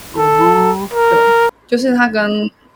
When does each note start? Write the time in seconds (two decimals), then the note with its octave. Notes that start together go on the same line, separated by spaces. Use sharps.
0.18 A4
0.94 A#4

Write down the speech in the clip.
哦，对，就是他跟